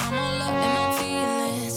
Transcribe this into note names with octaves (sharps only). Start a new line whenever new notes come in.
C5
C#4
C#4